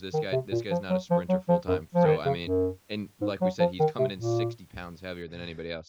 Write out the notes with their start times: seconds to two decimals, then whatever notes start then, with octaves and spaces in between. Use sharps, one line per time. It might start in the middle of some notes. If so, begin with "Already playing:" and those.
0.14 D#3
0.32 C3
0.52 A#2
0.71 F3
0.90 F#3
1.10 F3
1.29 F#3
1.49 F3
1.68 F#2
1.95 F3
2.06 D#3
2.25 C#3
2.44 F#2
3.21 G#2
3.41 F#3
3.60 F3
3.80 D#3
3.99 C3
4.17 A#2